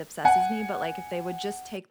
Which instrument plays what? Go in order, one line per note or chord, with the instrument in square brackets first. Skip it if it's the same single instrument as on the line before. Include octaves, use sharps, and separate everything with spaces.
[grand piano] F#5 G#5